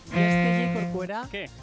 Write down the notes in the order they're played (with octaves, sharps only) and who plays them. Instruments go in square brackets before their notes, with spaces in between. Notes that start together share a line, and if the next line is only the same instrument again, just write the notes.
[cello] F3